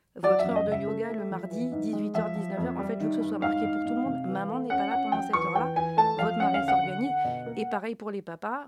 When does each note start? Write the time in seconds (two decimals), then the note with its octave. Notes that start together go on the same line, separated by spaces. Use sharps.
0.23 F#3 D5
0.39 E5
0.44 F#2
0.56 D#5
0.66 C#3
0.72 E5
0.87 A3
1.09 A3
1.30 F3
1.51 E3
1.72 G#2
1.93 G#3
2.14 F3 E5
2.35 F3
2.57 F2
2.79 G3
3.00 D#3
3.21 G2
3.42 G#2 F5
3.63 G#2
3.85 G#2
4.05 C3
4.28 E3
4.49 A3
4.70 C#4 F#5
4.91 C#4 F#5
5.12 F#3 G5
5.33 E3 C#6
5.55 E3 G5
5.76 E3 G#5
5.97 A3 A5
6.18 F3 F5
6.39 C#4 F#5
6.54 F5
6.61 D3
6.68 F#5
6.83 D3
7.04 D3
7.24 B2
7.46 A#3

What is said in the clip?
votre heure de yoga le mardi, 18h, 19h. En fait, je veux que ce soit marqué pour tout le monde. Maman n'est pas là pendant cette heure-là. Votre mari s'organise. Et pareil pour les papas.